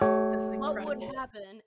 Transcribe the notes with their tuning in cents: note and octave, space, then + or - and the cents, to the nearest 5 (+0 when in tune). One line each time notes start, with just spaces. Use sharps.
A3 -20 G4 -45 C#5 +0